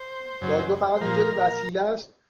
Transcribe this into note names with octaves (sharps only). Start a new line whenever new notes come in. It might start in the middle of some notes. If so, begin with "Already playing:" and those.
Already playing: C5
F#2 C#3 F#3
C5
A#2 F3 A#4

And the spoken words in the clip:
دادگاه فقط اینجا این وسیله است